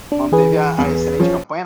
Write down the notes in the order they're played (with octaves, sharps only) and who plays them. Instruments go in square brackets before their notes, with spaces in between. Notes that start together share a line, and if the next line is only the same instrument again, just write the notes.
[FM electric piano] D4
E3 G#4 B4
[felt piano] E2
F3 C#4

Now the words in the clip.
manteve a, a, excelente campanha.